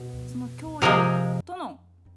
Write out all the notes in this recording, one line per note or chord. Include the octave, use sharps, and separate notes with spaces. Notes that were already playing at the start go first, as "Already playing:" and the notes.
Already playing: B2
C3 F3 G#3 A#4